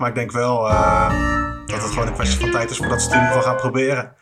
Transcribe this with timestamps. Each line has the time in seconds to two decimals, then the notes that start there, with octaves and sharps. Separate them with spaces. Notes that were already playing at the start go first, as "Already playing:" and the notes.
0.70 D1 A1 F2 C3 C#4 F4 A4 D6
1.09 A#1 D5 A#5 E6
1.69 G#2
1.92 F1
2.22 C2
2.41 F4
2.79 D#1 G#6
3.11 E5 A5 F#6 G#6 D7
3.31 C5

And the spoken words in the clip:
Maar ik denk wel uh, dat het gewoon een kwestie van tijd is voordat ze het in ieder geval gaan proberen.